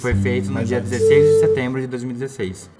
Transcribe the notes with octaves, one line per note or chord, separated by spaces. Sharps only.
G2
A4